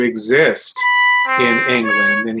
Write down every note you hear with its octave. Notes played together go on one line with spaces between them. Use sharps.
B5
C4
C#5